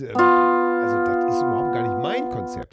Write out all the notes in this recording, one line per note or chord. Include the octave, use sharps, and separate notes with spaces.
B3 F4